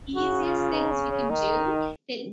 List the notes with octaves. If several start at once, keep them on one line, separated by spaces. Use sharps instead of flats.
C#3 F#4
F4
D#4
C#4
C#4
D#3 D#4